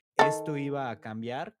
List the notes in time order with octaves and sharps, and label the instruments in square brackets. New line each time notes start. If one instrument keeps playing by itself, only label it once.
[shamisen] D#3 A4